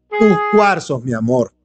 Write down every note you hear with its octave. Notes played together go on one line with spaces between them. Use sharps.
G#4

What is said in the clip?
Tus cuarzos, mi amor.